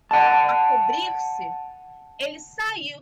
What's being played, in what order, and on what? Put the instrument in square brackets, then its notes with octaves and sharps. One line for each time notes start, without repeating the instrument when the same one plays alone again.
[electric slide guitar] F#5 A5